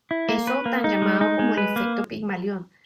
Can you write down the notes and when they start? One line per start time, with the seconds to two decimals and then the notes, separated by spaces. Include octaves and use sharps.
0.11 E4
0.29 A#3
0.47 B4
0.66 A#3
0.84 D#4
1.02 G#3
1.21 D#4
1.39 G#3
1.58 B4
1.76 A#3